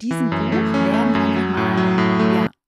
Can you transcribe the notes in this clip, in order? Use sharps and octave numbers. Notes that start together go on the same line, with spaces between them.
E3
F#2
A3
C#4
A3
F#2
F#3
A2
F#3
A2
A3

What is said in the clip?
diesem Buch werden einfach mal, ja,